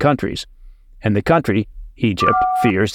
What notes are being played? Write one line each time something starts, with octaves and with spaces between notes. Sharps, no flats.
D6
F6
F#5